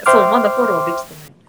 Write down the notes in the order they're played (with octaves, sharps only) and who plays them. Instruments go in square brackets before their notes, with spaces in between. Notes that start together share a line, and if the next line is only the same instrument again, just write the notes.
[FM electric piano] C5 E5 G5 C6 D6 F6